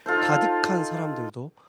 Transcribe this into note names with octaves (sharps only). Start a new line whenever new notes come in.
D#4 F4 A4 C5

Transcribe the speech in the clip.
가득한 사람들도